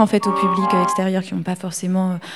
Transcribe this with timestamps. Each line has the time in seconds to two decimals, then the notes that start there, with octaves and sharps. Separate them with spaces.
0.22 G3 C#4 G4 A#5 C#6
0.59 G3 A#3 C#4 G4 G#5 C6